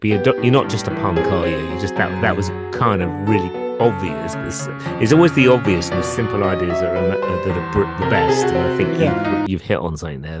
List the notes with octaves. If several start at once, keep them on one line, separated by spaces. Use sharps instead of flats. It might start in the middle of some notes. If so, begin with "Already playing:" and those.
B3 G4
A2
G2
E3
C4 G#4
C4
F#3
F#2
F#2
F#3
B3
D3
F#3 A4
B3
C#3
A3
C#3
C#3
F2
C#3
C#3
F2
B2 D5
F#3
C#4 D#5
F#3 E5
G3 B4
G3 C5
E2
E2
C3 A#4
A4
C3 G#4
F#4
C4
E3
G#2 F4
D#4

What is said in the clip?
But you're, you're not just a punk, are you? You just that that was kind of really obvious, but it's, it's always the obvious and the simple ideas that are that are br- the best. And I think Yeah. you've you've hit on something there.